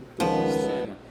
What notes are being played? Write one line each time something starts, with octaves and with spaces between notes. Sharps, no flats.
C#2 D#3 F3 B3